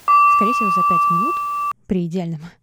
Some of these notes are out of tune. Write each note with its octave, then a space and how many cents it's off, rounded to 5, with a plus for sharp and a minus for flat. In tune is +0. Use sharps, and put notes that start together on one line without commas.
D6 -15